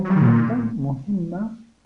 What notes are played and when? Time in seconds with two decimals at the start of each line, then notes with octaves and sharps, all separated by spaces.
0.05 F#3
0.10 G3
0.16 D#3
0.21 A#2